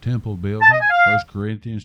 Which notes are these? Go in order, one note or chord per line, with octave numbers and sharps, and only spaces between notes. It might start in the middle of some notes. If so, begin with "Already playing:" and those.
A5
D#5
G#5
F5